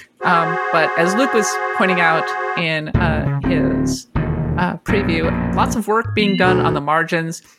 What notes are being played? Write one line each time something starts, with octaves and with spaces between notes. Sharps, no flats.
F#4 G#4 C5
C#2 A2 D3
C#3
D1 C4
E1 D#2 D3
B1 G2 A#2
A#1 F#2 B2
G#2
F3 B3
D2 B2